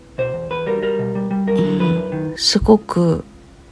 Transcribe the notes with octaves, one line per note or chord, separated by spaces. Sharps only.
B2 C5
E2
E2 B4
G3 A#4
G3 A#4
B2
G3
G3
F#2 A#4
D3
F#2 B4
F#2
D#3